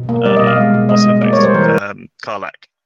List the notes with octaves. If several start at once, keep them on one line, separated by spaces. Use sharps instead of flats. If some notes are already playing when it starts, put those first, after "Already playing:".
Already playing: B2
A#3
G3 D5
D#5
B2
F5
G#3
B2
G#3 D#5
B2
A#3 D5
G3 C#5
C5
E3 A#4